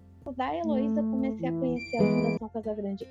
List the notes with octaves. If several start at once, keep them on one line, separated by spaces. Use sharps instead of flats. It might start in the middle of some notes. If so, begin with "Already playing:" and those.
A3
E3
D7
E3 G#3 B3